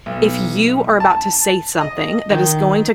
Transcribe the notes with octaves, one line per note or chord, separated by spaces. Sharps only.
B1
A5
D#5
D#3